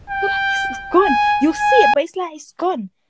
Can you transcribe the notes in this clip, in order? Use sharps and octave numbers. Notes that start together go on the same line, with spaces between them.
G5
G#5
G#5